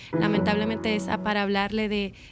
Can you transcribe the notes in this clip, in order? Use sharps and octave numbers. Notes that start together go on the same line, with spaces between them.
E3 B4
F#2